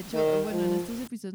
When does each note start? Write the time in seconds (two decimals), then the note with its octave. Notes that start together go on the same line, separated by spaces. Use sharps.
0.14 D#3
0.52 F3